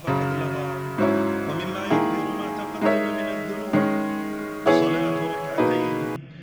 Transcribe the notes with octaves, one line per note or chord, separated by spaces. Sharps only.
F#2 C#3 F#3
G#2 F#3 C#4 E4
D#3 A#3 E4 G#4
G#3 D#4 A#4 C#5 E5
D#3 G#3 C#4
E3 B3 E4 G#4 C#5
B2 A#3 D#4 G#4 B4